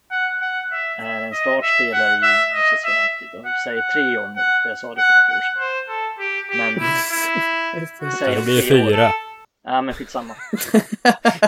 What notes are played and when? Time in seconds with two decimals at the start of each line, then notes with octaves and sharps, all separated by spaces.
0.11 F#5
0.41 F#5
0.72 E5
1.01 E5
1.32 D#5
1.63 E5
1.93 F#5
2.23 E5
2.54 D#5
2.84 E5
3.45 F#5
3.76 F#5
4.37 F#5
4.98 F#5
5.28 F#5
5.58 C5
5.88 A4
6.19 G4
6.50 G4
6.80 E4
7.10 E4
8.02 F#4
8.62 G4
8.93 A4